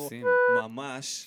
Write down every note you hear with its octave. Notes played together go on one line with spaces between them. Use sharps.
B4